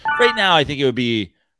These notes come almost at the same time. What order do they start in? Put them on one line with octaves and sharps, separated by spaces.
A5 F#6 D6 E6 A6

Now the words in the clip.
right now? I think it would be.